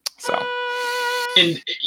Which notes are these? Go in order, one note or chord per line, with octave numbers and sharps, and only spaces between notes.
B4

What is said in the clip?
So, and